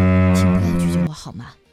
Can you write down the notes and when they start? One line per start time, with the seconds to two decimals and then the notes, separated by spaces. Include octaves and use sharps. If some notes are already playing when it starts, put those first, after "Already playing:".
Already playing: F#2
0.65 F2